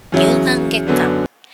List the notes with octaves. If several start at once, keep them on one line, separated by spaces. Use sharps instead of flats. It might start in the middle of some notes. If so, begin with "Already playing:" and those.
E2 C#3 F#3 C#4 E4
F#2 D3 F#3 B3 D4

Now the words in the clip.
乳がん月間。